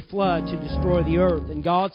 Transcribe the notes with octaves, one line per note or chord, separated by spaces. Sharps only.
A#1 D#3 F3 C#4
G#1 D2 A#2 C#3 F#3 C#4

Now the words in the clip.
flood to destroy the earth. And God